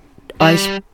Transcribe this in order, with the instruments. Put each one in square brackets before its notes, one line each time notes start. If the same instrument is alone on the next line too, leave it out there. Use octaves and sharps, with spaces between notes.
[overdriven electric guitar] G3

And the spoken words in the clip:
euch